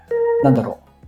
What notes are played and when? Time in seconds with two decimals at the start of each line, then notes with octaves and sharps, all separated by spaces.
0.11 A#4